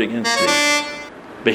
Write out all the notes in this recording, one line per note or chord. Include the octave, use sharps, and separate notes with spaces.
A#3
C#5
D4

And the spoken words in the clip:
against thee. But